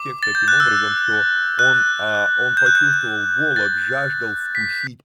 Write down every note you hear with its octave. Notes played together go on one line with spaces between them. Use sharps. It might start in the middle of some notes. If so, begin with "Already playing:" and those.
Already playing: D6
A6
G6
F#6
E6
F#6
G6
F#6
G6
A6
B6